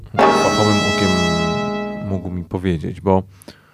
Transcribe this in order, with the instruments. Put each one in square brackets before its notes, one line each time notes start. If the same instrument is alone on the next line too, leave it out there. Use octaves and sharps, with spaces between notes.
[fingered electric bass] B1 A#3 [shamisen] D#3 G3 C#4 [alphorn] G#3 [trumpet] E5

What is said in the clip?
fachowym okiem mógł mi powiedzieć, bo